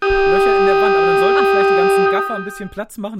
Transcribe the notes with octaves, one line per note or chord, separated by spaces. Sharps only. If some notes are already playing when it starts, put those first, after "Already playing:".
G4 D#6